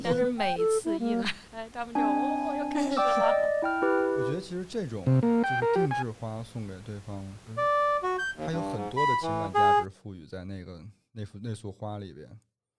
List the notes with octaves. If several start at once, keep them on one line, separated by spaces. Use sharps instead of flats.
B4
G5
A4
E4
A#3
C4 D4 G#5
D5 G5 D6 E6
D5 D#5
E4 G5 F6
E4 G4 B4
C3
A#3
G5
A#4
G4
G#5
D5
F#4
G6
D#2
G2
G#2
B5
E3
G#4